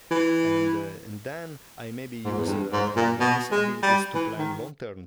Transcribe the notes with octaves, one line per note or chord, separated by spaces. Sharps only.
E3
G#2
E2
G2
G#2
A#2
B2
G#3
G3
E3
D#3